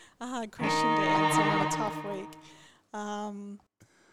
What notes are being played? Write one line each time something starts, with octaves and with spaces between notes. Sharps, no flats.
D#3 D#4